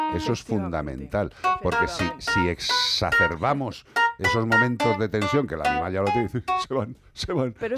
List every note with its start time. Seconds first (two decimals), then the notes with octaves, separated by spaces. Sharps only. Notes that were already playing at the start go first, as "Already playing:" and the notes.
Already playing: D#4
1.44 F#4
1.72 A#3 A#4
1.99 D#4 D#5
2.27 A#4 A#5
2.69 B4 B5
3.12 A#4 A#5
3.96 A#4 A#5
4.24 B4 B5
4.52 A#4 A#5
4.80 D4 D5
5.22 D4 D5
5.65 B3 B4
6.07 G#4
6.48 F#4